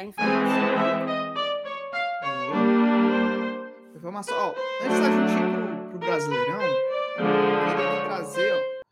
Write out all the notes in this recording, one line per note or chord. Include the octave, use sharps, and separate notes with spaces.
E3 G#3 C4 G#5
A5
E5
D#5
D5
C#5
F5
C#5
G3 A#3 D4
C5
B4
C5
F#3 A3 D4
A#4
B4
C5
D5
D3 F3 G#3
C#5
C5